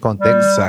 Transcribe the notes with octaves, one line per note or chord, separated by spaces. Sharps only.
G3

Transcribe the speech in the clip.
контекст. Сега